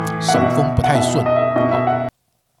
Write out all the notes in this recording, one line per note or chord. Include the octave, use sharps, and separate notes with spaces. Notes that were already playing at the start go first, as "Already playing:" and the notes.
Already playing: A2 E3
F#5
B2 E5
F#5
B2 E5
E5
D#5
E5
B2 D#5
E5
F#5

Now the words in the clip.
手风不太顺，好，